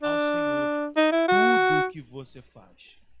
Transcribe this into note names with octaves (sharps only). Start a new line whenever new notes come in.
D4
D#4
E4
F#4